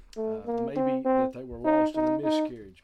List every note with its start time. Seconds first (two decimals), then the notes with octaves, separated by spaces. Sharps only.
0.17 A3
0.46 A#3
0.76 C4
1.05 C4
1.65 D#4
1.95 D#4
2.24 D#4